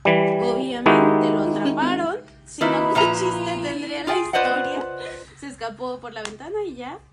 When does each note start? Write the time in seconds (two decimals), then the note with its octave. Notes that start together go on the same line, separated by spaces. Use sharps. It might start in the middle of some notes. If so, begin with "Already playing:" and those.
0.05 E3 G3
0.86 D#3 G#3 D#4 E4 F#4 G4
2.61 D#3 A#3 D#4 E4 B4
2.95 A#2 F3 E4 B4 A#5
4.07 F4 G#4 G5 G#5
4.33 F4 B4 C5 D5 D#5 F#5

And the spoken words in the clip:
Obviamente lo atraparon, sino qué chiste tendría la historia. Se escapó por la ventana y ya.